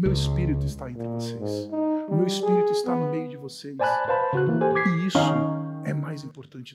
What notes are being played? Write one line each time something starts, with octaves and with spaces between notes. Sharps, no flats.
C#2
A#2
G#2
D#4
G3
G#4
B3
C5 D5 G#5 A5 B5 F#6
B4 C5 F5 A5 B5
C#3 F#4 F#6
E3 A#3
G4 A4 C5 G#5
D6 G#6 B6 C7
D#3 C#4 D#4 F5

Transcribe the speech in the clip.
meu espírito está entre vocês. O meu espírito está no meio de vocês. E isso é mais importante